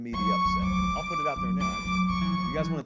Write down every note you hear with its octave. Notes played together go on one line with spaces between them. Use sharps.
F#3 C#6
F#3
F#3 D6
G3
F#3
G3 D6
F#3
F#3 C#6
E3
F#3
F#3
E3